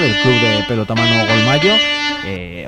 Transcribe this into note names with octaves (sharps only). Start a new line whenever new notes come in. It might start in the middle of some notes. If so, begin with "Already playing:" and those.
Already playing: D4
E4
D4
D4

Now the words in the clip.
del club de pelota mano Golmayo. Eh,